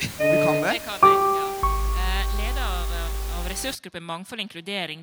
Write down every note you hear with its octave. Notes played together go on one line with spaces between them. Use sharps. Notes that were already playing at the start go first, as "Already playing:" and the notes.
D3 D#5
G4 D6
G#1 C#6